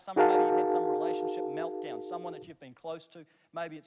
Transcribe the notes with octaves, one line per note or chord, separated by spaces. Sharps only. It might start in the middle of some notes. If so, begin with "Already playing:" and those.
D#4 F#4 G#4 A#4 F5 A5